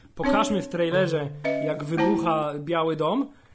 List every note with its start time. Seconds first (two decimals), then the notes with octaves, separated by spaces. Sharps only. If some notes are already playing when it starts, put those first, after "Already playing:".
0.24 C4 D4 C#5 A5
0.92 D3 A4
1.44 C#4 B4 D#5 E5
1.97 A3 E4 C5 A5 A#5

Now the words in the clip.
Pokażmy w trailerze, jak wybucha Biały Dom